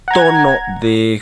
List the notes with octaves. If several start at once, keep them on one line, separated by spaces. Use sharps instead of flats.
F#5 A#5 G#6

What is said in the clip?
tono de